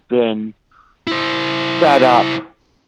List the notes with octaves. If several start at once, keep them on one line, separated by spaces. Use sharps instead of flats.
E4 C5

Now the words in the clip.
been set up